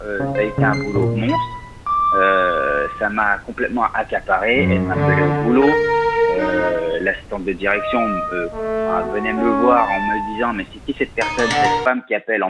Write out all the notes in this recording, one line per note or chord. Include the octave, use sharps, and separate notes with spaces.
C#3
C5
C#3
C7
A#2
B5
D6
F#2
D3
A#4
D#4
D#5
A3
F#4
C#4
A5
D#4
D4
D3
A#4